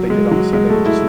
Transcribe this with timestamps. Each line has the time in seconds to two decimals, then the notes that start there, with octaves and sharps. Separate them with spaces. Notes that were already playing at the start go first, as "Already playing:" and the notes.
Already playing: F#3
0.10 G#3
0.31 F#3
0.53 G#3
0.69 A3
0.86 E4